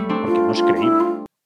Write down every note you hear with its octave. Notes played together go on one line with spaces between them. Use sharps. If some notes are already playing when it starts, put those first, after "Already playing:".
Already playing: G3 A3
C4 D4
F4
F4
F4
E4
F4